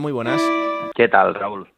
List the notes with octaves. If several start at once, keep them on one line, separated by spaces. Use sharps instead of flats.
E4 D5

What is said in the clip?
Muy buenas. ¿Qué tal, Raúl?